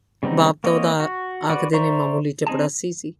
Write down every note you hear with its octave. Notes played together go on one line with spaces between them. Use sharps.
C#3 G3 B3 C4 D#4
A#3 C4 C#5 D#5
F#4
F#4 B4 D5 F#5
C5 D5 E5 A#5 C#6
C4 D#4 G#4 A5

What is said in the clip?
ਬਾਪ ਤਾਂ ਉਹਦਾ ਆਖਦੇ ਨੇ ਮਾਮੂਲੀ ਚਪੜਾਸੀ ਸੀ।